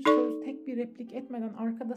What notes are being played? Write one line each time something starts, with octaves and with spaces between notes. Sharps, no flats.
D#4 A4 D5 C#6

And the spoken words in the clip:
söz, tek bir replik etmeden arkada